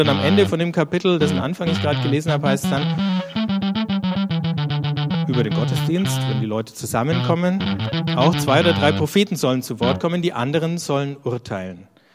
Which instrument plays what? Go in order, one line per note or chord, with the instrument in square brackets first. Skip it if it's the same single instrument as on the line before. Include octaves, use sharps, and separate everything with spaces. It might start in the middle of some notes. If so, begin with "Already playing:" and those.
[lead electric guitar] A2
G2
F#2
F#2
G2
C3
B2
D3
G3
F#3
D3
E3
G3
F#3
A3
G3
G3
A3
G3
F#3
G3
E3
E3
D3
D3
D3
D3
F#3
E3
D3
E3
D3
C3
D3
C3
B2
F#2
G2
A2
E3
E3
E3
D3
B2
G2
F#2